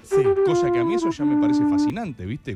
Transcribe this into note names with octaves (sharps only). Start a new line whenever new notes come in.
G4
G4
G4
F4
E4
F4
E4
D4